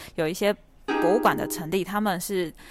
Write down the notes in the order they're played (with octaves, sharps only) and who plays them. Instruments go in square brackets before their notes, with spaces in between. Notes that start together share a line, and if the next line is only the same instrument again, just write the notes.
[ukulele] D#4 F4 G4 G#4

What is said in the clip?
有一些博物馆的成立，他们是